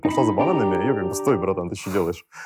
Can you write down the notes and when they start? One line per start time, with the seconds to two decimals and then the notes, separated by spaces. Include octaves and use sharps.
0.05 D#4 B5
0.40 D4 G4 G5 A#5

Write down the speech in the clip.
Пошла за бананами, а ее как бы, стой, братан, ты что делаешь?